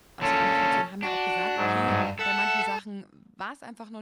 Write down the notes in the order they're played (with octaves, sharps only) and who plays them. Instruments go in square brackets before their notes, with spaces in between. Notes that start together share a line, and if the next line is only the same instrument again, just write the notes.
[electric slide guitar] D3 A#3 F4 [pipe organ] C#4 A4
[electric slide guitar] D4 [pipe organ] F#4
[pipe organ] G#2 F#3
[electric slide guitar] G2
[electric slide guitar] A4 [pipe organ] E5 F#5 E6